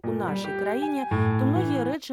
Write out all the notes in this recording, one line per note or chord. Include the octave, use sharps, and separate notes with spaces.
A#2
G3
G4
G#5
A2
E3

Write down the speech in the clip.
у нашай краіне то многія рэчы